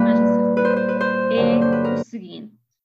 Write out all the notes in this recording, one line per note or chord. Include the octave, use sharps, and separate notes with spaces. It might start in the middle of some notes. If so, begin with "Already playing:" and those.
Already playing: A#2 G3 A#3 B4
B4
C5
C5
B4
C5
G2 D3 F#3 A#3
C5
B4
A#4